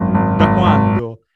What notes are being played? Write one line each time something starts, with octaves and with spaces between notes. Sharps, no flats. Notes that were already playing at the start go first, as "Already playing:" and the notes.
Already playing: G#1 F#2
G#1
G#1
G#1